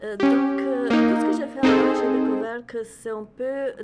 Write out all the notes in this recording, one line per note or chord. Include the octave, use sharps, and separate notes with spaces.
C#4 G4
A#3 D#4
C4 D#4 G#4 A4 C5